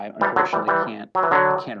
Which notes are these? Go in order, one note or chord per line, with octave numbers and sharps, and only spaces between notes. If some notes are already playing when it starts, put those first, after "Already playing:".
E3 G3
D3 F#3
E3 G3
E3 G3
F#3
E3
D3 F#3